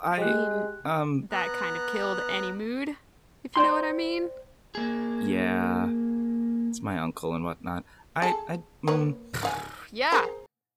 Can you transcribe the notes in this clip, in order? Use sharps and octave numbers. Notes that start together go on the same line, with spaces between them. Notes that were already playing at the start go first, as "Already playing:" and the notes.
G#3 G4 F#6
B3 A#5 F#6
C5 D5 G5 C6
A#3 G#4
G#4 A4
A#3 B4 C#5
D#4 F5 G#5
G#4 A#4 C5